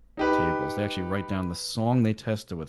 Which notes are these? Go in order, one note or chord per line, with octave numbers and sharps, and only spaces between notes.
D#4 G4 B4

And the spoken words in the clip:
cables. They actually write down the song they tested with.